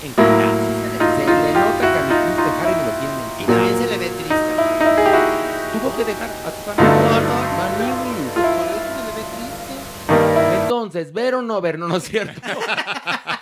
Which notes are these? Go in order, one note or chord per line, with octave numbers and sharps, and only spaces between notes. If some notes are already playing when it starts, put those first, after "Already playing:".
A2 F#3 A#3 E4
D#4 F4
D#4 F4
F4 G4
E4 F#4
D#4 F4
D#4 F4
E4
A#2 F#3 A#3
D#4
E4
D#4
E4
G#4
G4
E4 F#4
G2 D3 F#3 A3 D#4 F4
F4
E4
G2 D#3 G3 A#3 D#4
E4